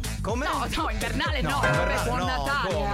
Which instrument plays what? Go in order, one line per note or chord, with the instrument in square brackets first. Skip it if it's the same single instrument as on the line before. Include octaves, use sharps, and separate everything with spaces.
[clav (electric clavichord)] B2 C#4 B4 [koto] C5 [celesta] D#5 F6 [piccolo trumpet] B5